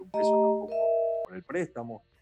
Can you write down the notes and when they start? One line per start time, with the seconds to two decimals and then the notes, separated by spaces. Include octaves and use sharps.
0.14 A3 G4 D#5 A#5
0.68 A#4 D#5 E5